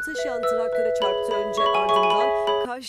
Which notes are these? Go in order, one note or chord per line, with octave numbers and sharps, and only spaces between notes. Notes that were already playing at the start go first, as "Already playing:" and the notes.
Already playing: F#6
B4 E5
B4 E5 E6
B4 E5
G#4 C#5 E5 B5
G#4 C#5 E5 B5
G#4 C#5 E5 C#6
B5
G#5
G#4 C#5 E5 C#6
B5
G#5
B5
G#4 C#5 E5
G#4 C#5 B5